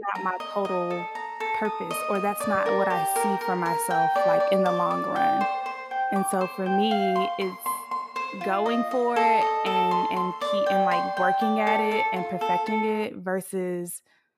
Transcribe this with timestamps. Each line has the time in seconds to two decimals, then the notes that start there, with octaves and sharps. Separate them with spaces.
0.15 A#5
0.40 D#5
0.65 D#5
0.90 A4
1.15 A#5
1.40 A4
1.65 D#6
1.91 D#5
2.15 D#5
2.40 D5
2.66 A#4
2.90 G4
3.16 A#4
3.41 A#4
3.66 A#4
3.91 G5
4.16 D5
4.40 D5
4.66 D6
4.91 D5
5.16 G5
5.41 C5
5.66 C5
5.91 G5
6.16 D6
6.41 C5
6.66 G5
6.91 F5
7.16 C6
7.41 C6
7.66 C6
7.91 C6
8.16 C5
8.41 F4
8.66 D#5
8.91 D#5
9.16 A4
9.41 D#5
9.66 A4
9.91 C6
10.16 C6
10.41 D5
10.66 G5
10.91 C6
11.17 G5
11.41 D5
11.67 A4
11.91 A4
12.16 F4
12.41 A4
12.67 A4